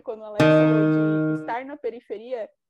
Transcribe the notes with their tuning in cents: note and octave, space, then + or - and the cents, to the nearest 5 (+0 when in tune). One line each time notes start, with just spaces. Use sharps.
D#3 +0